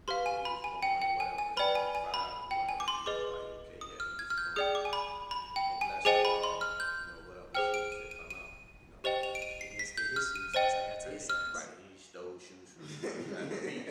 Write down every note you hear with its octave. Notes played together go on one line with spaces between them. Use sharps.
G4 B4 F5 C6
G#5
B5
G#5
G5
G5
G#5
G#5
B4 D5 G5 B5
G#5
G#5
B5
G5
G#5
D6
C6
G#4 B4 D#5 D6
D#6
F6
G#6
F6
G6
G#4 D5 G5 D#6
D6
G#5
B5
B5
G5
G#5
G#4 C5 D#5 G5 G#5
B5
C6
F6
G6
G#4 C5 G5 F6
D7
D#7
D#7
D#7
G4 C5 D#5 G5 F7
F7
D7
D#7
C7
B6
G6
F6
D#7
C5 D#5 G5 D#7
F6